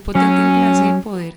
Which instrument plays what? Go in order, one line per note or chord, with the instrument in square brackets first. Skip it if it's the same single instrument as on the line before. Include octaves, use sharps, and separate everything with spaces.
[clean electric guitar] F#3 [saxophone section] C#4